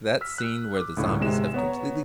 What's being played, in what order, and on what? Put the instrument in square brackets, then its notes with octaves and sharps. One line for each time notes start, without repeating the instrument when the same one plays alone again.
[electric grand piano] E6 F6 B6
F#6
D6
C#2 A2 D3
G#1 C3 G#3 E7
B3 C#5 A#5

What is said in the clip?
that scene where the zombies have completely